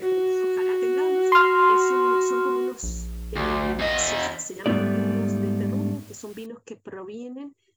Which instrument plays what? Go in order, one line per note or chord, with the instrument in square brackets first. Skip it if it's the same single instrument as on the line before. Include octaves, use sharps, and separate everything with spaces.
[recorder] F#4
[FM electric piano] C6 F6
[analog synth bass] A#1
[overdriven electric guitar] D2
E2 D#5
[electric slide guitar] G#2 G3 A3 B3 E4 D5